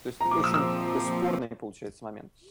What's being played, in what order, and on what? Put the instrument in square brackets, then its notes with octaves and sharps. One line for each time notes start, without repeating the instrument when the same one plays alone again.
[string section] A#2 F3 C4 [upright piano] A#5
[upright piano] D6
E6
E6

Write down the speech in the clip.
То есть очень такой спорный получается момент.